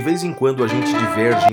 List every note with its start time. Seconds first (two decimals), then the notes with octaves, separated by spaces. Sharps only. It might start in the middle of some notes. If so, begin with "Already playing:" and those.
Already playing: G4 G5
0.58 B2 B3
0.69 D4 D5
0.82 D4 D5
0.94 E4 E5
1.31 A2 F3 F4 F5